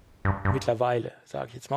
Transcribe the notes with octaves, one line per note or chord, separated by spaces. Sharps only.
G2
G2